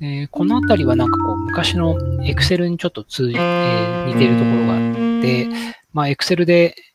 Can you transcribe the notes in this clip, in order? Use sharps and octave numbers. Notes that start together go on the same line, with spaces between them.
D4
F#2
F#6
E4
E6
A#5
G#6
F2
C5
C3
D#2
C#3
F3
A#2
A#3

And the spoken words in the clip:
えー、このあたりはなんかこう、昔の Excel にちょっと通じ、え、似ているところがあっ て、まあ Excel で